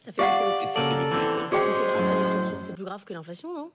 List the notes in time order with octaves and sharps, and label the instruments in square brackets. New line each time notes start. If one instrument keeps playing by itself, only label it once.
[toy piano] G4 F5 F#5 [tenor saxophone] D5
[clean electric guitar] C#3 A#3 D5 [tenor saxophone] F#3 [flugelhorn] A4
[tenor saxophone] D3 [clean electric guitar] E3 C4
[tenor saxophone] G#3 [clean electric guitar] C#4 [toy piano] F#4 G#4 G5 [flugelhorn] C5
[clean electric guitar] F#2 A2